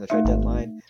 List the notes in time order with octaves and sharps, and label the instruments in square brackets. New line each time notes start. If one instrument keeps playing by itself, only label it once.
[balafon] A3 D#4 E5
[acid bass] G#1